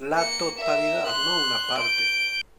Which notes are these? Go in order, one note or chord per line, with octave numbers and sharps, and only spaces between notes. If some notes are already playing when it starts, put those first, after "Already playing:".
A#3 C#7
A#4 E5
C6 F#6
G6 D7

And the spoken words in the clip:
La totalidad, no una parte.